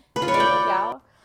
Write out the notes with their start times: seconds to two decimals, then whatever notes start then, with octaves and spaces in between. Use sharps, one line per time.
0.16 B4
0.22 F4
0.28 C#5
0.34 D5
0.40 G5